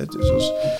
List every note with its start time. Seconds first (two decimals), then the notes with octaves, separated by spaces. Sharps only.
0.09 D#4
0.19 C5
0.29 C4
0.39 D#5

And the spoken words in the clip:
zoals,